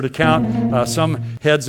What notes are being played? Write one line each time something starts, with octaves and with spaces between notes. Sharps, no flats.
A#2 B3
A#3
A3
A#3
A#2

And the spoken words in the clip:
to count uh, some heads